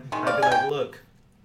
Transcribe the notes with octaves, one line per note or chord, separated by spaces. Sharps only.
D#3 G#3
D5 F5
G#5
G5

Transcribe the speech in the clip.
Mm-hmm. And I'd be like, look,